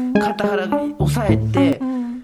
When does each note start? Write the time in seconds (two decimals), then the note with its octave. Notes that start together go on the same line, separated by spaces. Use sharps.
0.15 G#3 G#5
0.44 G#3
0.72 D4
1.00 D2
1.29 A2
1.57 C#4